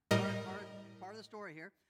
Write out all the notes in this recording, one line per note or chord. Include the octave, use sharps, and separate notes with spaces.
A2 G3 A#4 D#5